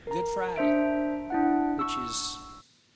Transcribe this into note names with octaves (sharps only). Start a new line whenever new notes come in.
A#4 A#5
D4 C5 E5 D7
D4 E4 F#5
C#6 E6